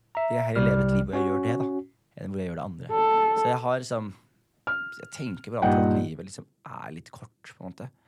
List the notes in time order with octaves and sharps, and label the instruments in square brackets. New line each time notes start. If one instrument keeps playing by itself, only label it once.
[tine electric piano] E5 A#5
C2 C3 G3 F6
C#4 F#4
[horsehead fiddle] A4
[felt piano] F6
G2 A#2 D#4 D#5 F#5 G5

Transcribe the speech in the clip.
vil jeg heller leve et liv hvor jeg gjør det, da, enn hvor jeg gjør det andre. Så jeg har liksom Jeg tenker vel alltid at livet liksom er litt kort, på en måte.